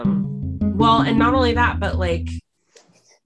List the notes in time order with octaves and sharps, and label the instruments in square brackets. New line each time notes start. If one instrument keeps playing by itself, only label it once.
[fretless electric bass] C#3 G3
C#3
F2
F2 G#3
C#3 D4
C#3 C#4
E2 D4
E2
E2
E2
E2
E2